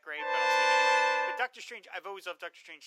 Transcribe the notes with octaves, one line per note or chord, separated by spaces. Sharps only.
D4 B4 C5 A5